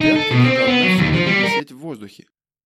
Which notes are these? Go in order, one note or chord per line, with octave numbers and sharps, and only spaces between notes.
D#4
A4
B2
C4
B3
F#3
D#2
F3
G3
A#4